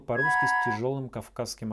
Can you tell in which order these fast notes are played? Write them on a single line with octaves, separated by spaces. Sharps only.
G#6 B5 F#5 A#5